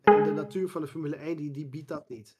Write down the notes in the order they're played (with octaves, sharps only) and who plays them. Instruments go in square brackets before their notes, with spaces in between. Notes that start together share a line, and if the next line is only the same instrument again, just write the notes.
[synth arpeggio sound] G#3 G#4